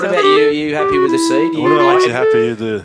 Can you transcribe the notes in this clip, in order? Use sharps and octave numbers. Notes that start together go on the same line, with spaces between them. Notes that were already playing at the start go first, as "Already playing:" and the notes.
G#4
G4
A4
G4
F#4
E4
F4
F4
F#4
A4